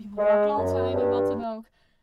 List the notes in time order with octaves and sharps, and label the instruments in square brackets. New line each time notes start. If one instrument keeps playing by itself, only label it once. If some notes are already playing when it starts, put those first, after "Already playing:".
[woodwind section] G#3
F#2
G2